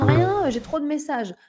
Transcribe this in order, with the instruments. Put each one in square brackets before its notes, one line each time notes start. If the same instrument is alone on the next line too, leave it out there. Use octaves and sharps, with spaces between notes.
[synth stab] G#2
C3
A#2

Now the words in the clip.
de rien, j'ai trop de messages.